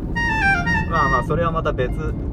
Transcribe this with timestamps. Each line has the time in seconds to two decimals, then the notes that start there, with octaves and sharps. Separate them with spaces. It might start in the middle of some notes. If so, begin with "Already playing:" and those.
0.16 A#5
0.29 A5
0.42 G5
0.55 F5
0.66 A#5
0.75 A5
0.94 A#5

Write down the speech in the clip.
まあまあ、それはまた別、